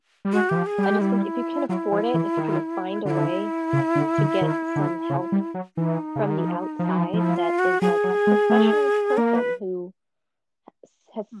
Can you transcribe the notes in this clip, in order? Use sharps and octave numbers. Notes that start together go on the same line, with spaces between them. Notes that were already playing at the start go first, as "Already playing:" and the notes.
G3
G#3 F#4
E3 G4
F3
G#4
G3
G4
G#3
G3 E4
F#3 F4
E4
F3
E3
D#3
D3 F4
E4
C#3
D3
D3
D#3
D3
C#3
G3
F#3
E3 D#4
C#3
D3
D#3
E3
F3
F3
F#3
F3
F3 E4
F4
F#4
F#3 G#4
F#3
G#3
A3
A#3 A#4
B4